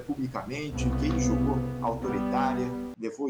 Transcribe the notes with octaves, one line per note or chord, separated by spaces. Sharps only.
C2 C#3 B3
G3 B3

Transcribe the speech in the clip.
publicamente, que ele julgou autoritária, levou